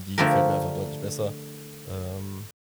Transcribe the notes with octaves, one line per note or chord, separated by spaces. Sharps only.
D3 F3 A3 F4 G4 A#4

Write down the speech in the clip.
die gefällt mir einfach deutlich besser. Ähm,